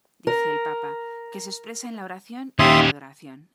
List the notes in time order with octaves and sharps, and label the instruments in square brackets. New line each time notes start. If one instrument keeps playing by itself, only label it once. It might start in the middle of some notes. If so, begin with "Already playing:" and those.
[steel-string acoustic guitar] A#4
[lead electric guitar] D#2 [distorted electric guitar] C#4 G4 [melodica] E5 C6 D#6